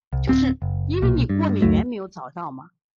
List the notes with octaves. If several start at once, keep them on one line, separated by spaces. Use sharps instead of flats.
C2
D1 C4
F#1
B1 A#2
G2
C#2 F#2 F#3 A3